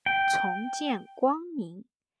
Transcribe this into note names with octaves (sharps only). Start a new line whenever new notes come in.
G5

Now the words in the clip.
重见光明。